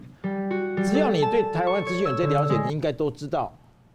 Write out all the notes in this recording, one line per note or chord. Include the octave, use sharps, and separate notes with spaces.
G3
F#4
G3
A4
A5
C#6
C#5
E6
D3
G#3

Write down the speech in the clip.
只要你对台湾资讯有这了解，你应该都知道。